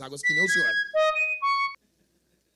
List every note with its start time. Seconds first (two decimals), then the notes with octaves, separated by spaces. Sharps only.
0.24 B6
0.48 G#6
0.94 D#5
1.15 D#7
1.42 C#6